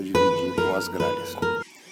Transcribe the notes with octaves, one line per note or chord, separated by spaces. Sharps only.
B4
A#4
B4
A#4